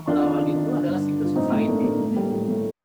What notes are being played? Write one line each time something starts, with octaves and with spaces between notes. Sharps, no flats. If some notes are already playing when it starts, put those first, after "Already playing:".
F2 D4 F4
D#3
D#3
D#3
D3
G2
D3
G2 F4
A2 C4 D#4
A2 A3 C4
A2 A#3 D4
A2 A#3 D4
A2 A3
A3
A2 G3 A#3
A2 G3
A2 A3